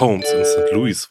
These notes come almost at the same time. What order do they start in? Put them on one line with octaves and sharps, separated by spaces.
D5 A4 F#5